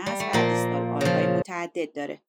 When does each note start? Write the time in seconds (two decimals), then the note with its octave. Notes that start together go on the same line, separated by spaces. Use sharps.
0.06 G3
0.20 A3
0.33 A#2 F3 A#3
1.01 C#3 F3